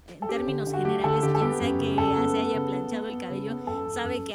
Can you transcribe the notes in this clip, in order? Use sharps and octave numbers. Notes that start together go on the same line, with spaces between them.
A4
C#4 G4
D3
D3
F#4
A3 G4
D3 A4
D3 G4
A4
B3 G4
F#2
C#3
F#2 A4
B3
B3
C#3
B3
B3
B3
C#3
B3
F#2 A4
F#2
F#2